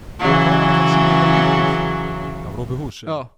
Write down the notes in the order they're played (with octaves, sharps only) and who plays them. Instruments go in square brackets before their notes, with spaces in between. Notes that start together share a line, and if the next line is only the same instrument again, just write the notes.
[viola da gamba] C#3 E3 F#3